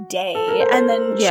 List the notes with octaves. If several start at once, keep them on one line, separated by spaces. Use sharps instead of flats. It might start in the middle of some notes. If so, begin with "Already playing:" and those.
Already playing: F#4
A4
A#4
C5
C5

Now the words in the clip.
day. And then Yeah.